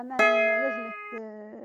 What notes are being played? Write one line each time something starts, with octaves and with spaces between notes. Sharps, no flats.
G#4 E5